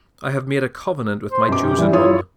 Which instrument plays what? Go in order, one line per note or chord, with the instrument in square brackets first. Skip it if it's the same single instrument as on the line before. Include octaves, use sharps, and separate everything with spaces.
[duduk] C5
[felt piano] F#2 D6 [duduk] B2
[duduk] G4
[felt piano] E3 [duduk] G3
[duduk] E4 [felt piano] F4 C#5 D#6